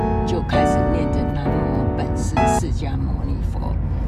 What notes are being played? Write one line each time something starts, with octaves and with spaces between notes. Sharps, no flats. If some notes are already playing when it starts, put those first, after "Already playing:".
Already playing: A2 F#3 A3 G#5
B2 F#3 A3 D4 D5 F#5
A2 F#3 B3 D4
B2 F#3 A3 E5 G#5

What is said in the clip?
就开始念着南无本师释迦牟尼佛。